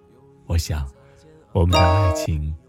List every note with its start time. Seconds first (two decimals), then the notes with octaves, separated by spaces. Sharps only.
1.73 D#3 C#5 E5 G5 A#5 D#6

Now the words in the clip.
我想，我们的爱情